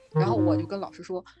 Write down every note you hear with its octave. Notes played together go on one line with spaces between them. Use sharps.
D#3
A#2
G#2